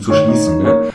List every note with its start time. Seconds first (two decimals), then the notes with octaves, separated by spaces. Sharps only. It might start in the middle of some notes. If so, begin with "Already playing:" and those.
0.09 D#3 C#5
0.28 D#4
0.47 D#4
0.65 A#3 C#5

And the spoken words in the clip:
zu schließen. Ne?